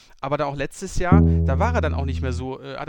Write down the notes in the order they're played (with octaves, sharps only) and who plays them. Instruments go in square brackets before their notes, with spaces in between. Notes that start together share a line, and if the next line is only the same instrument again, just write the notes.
[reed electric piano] E2